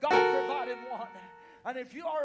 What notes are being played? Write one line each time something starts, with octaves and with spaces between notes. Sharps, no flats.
F#4 A4 A#4